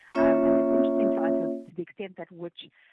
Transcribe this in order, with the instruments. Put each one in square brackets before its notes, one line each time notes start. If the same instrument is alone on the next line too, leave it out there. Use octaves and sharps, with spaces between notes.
[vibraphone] A#3 C#4 F4 C#5 E5